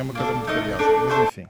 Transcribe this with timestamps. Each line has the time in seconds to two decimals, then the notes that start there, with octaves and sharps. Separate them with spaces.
0.15 A#3 D4 A4
0.47 A3 D#4 A#4 D#5
0.79 D4 A4 D5
1.09 A3 D4 A4 C5